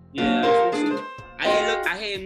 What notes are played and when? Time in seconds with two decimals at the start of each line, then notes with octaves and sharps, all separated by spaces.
0.18 F#3 A#3 C#4 D4 F4
0.43 F4 G4 A4 A#4 C5 F5
0.72 G#3 D4 G#4
0.91 C5
1.45 F4 F#4 G#4 D#5 G5